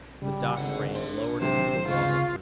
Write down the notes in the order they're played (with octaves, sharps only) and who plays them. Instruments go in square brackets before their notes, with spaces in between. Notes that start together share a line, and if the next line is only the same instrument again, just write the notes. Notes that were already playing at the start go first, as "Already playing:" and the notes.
[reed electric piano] C#3 [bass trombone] G3
[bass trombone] G#1 [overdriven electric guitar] D3 F#5
[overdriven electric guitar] D4 C6 [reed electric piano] C5
[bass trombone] C3 [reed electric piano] D#3 F#3 [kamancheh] C5
[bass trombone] G#1 [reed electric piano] D2 C4 C#6 [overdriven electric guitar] C#3 C#4 [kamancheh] F4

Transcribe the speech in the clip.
the dock crane lowered it into the water for